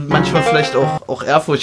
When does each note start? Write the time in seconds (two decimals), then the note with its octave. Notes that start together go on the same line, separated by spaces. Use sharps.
0.11 C#2 C#3 F#3 C#4
0.35 C4
0.46 A#3
0.63 C4
0.82 D#3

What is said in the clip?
Manchmal vielleicht auch, auch Ehrfurcht.